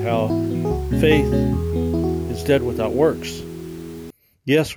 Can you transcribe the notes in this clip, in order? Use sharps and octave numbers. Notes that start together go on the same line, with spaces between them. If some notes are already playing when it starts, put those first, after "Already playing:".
Already playing: G#2 F#4
E3 B3
G#2 E4
E3 B3
G#4
C#2 F#4
B2 G#3 C#4
C#2 G#4
B2 G#3 C#4
E2
E3 B3
E2 E4
F#4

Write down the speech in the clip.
how faith is dead without works. Yes,